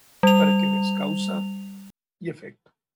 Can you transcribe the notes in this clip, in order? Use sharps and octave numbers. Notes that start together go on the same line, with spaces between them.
G3 F7